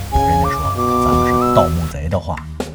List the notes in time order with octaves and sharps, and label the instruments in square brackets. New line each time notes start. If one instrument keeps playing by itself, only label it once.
[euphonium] C#3 [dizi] G#5
[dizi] D6
[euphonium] B2 [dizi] D6
[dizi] E6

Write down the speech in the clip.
人家说咱们是盗墓贼的话，